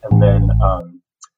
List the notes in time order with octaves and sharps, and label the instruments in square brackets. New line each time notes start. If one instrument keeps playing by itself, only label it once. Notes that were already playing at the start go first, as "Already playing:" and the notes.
[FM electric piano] A1